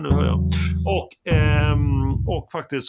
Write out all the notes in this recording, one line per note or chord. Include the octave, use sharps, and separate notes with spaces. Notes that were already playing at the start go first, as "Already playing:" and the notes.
E2 C#3 F#3
C2 F#2 A2 D#3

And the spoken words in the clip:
nu hör jag. Och, eh, och faktiskt